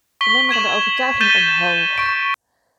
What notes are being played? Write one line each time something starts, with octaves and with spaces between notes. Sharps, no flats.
C#6 B6 G7
C#6 G#6 E7 F#7
G6 A6 B6 D#7 E7 G7
C#6 D7